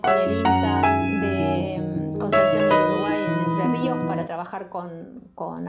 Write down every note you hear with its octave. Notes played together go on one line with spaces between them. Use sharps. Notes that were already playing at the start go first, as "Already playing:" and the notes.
F#5
G#3 C#5 E5
F#2
F#2 F#5 A#5
D#3
G#3 E5 G#5
F#2
F#2
D#3
D#4
D#3
D#3
G#3
D#4 C#5 E5
D#3
C#5
D#3 B4 D#5
G#3
D#4
E3
E3
B3
D#4
E3